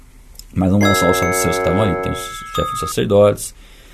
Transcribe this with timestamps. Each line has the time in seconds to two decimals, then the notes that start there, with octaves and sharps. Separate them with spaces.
0.81 F#2 E6 G#6 C7
1.22 C#7
2.55 D#6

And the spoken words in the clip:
Mas não eram só os saduceus que estavam ali, tem os chefes dos sacerdotes